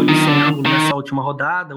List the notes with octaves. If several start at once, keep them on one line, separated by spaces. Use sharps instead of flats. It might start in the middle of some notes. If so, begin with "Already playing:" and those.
Already playing: F#3 B3 D4 F4
D#3
D3
D#3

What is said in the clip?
ali sem ângulo nessa última rodada.